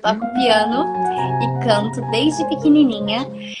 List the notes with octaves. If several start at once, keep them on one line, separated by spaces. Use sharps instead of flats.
F5
F#5
A#3 G#5
F#3 G#5
F#3 G#5
F#5
G#5
C3 A#5
G#5
C3 A#5
F#5
A#3
A#5
C3 A#5
G#5
A#3 A#5
G#3 G#5
C5
C#5
C#3
A#4
G#3 C#5
C#5
C#3 C5
G#3